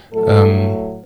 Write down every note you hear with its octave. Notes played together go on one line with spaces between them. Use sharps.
A2 F#3 A3 A4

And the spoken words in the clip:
ähm,